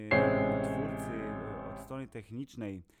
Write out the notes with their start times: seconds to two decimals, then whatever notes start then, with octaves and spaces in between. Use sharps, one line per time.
0.11 A1 C3 G#3 C5 C#5 C7